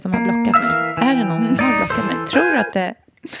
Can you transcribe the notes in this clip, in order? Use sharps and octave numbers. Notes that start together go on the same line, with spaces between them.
A#3
E3 A#4 E5 F5 E6
E3 G5
D#4 D5
E3 A4 C5
F4 B4 C5 G#5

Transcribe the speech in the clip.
som har blockat mig. Är det någon som har blockat mig? Tror du att det...